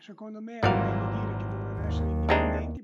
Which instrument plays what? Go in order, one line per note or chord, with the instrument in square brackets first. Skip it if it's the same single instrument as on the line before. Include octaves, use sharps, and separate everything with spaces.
[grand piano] G#1 F#3 [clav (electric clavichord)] A#2 E3 G3 [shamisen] A#3 F#4 F5
[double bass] D#2
[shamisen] E3 G3 D#4 [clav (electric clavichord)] G#3 C4 D4